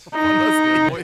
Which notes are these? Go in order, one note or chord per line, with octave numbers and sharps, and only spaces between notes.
D#4